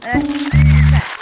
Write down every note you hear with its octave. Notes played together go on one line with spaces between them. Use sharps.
C#4 D4
D2